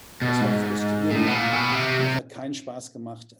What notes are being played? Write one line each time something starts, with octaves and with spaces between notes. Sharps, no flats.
B2
G#2
A#2
A2
B2
A#2
B2
C3
C3